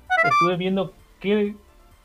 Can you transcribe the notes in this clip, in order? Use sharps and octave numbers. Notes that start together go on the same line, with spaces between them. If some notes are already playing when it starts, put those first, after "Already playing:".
F#5
E5
F5
D6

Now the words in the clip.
estuve viendo qué,